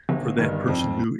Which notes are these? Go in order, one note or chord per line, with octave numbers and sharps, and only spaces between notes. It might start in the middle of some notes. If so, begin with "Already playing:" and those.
G1
G2 D#3
F2